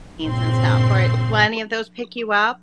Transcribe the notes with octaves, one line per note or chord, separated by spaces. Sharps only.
A#1 G2 C#3 C4 C6